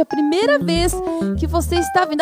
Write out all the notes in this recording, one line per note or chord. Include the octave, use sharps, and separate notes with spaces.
G#5
C#4
F3
G1
F#4
E4
G3
D#2
G5
D#5